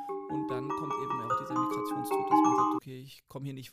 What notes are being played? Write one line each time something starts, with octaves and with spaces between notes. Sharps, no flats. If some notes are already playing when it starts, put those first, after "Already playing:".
Already playing: D4
G4
D#4
G4
F4 A#5 D6
G#4 A#5 D6
F4 A#5 D6
C5 D#6
D#4
C6 D#6
G#4
D4
G4 G5 A#5
D#4 G#5 C6
A#5 D6
G4
C6 D#6